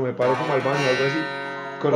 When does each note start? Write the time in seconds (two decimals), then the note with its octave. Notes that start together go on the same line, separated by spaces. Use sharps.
0.21 A2
0.34 B2
0.47 C#3
0.60 E3
0.73 C#3 F#3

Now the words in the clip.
me paro como al baño o algo así, con